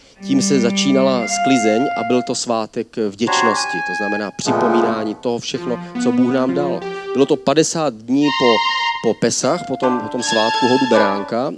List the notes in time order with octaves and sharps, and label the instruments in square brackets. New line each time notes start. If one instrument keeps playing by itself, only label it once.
[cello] G3
F5
[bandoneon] D4 F#4 G4 C5 C#5 A#5
G#5
A#2 C#3 F3 G#3 A3 B3
[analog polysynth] F3
B3
F3
G4
[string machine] A#5 C6
[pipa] F5
D3 G4
[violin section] A5 F6 G#6
[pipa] A4
C#4 B4 D5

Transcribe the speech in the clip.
tím se začínala sklizeň a byl to svátek vděčnosti, to znamená připomínání toho všechno, co Bůh nám dal. Bylo to 50 dní po, po Pesach, po tom, po tom svátku hodu beránka.